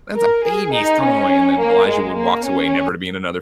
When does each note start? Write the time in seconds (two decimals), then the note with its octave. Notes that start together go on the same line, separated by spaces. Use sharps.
0.16 A#4
0.45 G#4
0.74 D#4
1.02 C#4
1.60 A#3
1.88 G#3
2.17 A#3
2.46 C#4